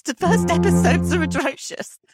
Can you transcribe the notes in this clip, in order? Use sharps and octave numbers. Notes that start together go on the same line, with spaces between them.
F2 F3